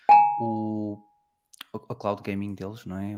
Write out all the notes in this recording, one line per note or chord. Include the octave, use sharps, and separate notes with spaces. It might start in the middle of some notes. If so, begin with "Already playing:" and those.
G#5 A#5